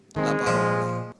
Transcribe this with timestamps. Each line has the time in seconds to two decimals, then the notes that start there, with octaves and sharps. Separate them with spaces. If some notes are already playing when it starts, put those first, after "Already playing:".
0.16 D#3 G#3 C4
0.47 A#2 F3